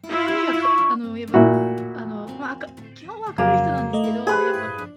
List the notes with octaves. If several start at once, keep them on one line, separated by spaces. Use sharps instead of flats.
E4 F4
C#6
A#2 E4 F#4
F2 C#3 F#3 A#3
A3 D#5
G4 G#4 B4 C5 F#6